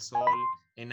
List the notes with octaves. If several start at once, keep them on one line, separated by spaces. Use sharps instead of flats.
G#5
D#5
B5
C6